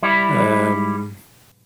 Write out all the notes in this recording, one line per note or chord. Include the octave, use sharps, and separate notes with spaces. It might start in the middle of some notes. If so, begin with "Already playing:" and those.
G3 E4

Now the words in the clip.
ahm,